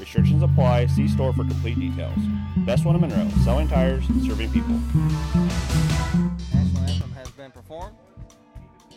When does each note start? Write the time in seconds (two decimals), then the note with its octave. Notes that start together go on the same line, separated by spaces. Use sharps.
0.18 F2 C#3 F#3
0.58 F3
0.97 G#3
1.37 C4
1.77 C4
2.17 G#3
2.56 F#3
2.76 D#3
2.89 D#3
2.96 F3
3.16 G#3
3.36 C2 C3 F#3
3.76 F3
4.09 A#3
4.15 C4
4.55 A#3
4.95 D#3
5.35 F3
5.74 D#3
6.14 F3
6.54 F2 C3 F#3